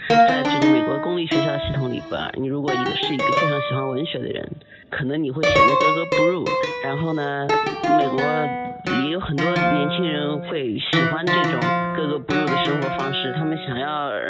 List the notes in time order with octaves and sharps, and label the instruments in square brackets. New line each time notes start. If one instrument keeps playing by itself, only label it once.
[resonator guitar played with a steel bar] A#3
C4
D4
D#4
E4
F#4
G4
G#4
C#5
C#5
D5
D5
C#5
C5
C#5
C5
C5
B4
A4
G4
F4
C4
B3
F#3
F3
F3
E3
F3
E3
F3
F#3
F3
E3
F3
F#3